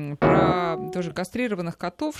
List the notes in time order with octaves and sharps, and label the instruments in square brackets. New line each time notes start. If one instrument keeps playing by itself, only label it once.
[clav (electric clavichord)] D#2 C#3 E3 B3 E4 F#4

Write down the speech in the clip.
про тоже кастрированных котов.